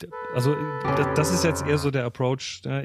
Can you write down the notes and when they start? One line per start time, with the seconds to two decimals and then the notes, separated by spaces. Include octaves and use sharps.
0.12 A4 B4
0.85 F2 C#3 C#4 G4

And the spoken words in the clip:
also das, das ist jetzt eher so der Approach, ne?